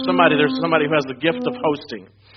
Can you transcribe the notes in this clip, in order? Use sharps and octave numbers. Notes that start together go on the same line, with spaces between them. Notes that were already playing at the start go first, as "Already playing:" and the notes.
Already playing: C4
B3
C#4